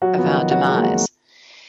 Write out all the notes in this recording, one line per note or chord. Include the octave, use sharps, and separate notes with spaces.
F#3 F#4
F3 B3
D#3
F#4
F#3 F#4
G#3
A#3
F#4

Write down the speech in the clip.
of our demise.